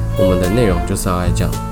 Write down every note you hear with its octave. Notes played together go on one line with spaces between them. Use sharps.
C#5
F4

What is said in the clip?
我们的内容就是要来讲